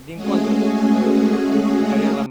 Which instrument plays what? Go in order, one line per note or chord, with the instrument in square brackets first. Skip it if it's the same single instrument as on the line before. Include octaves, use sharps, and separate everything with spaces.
[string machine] G#3 A3 C#4 F#4 G#4